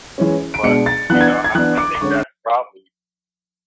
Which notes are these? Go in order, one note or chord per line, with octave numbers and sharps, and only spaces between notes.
E3 G#3 C#4
D7
B2 G#3 D4 C#7
A6
E3 B3 D4 F#6
G#6
G#6
E3 B3 D4 F#6
D6
D6
D3 G#3 C#4 C#6